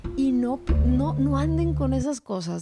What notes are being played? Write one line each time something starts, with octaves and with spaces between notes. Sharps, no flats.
F4
D2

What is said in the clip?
y no, no, no anden con esas cosas.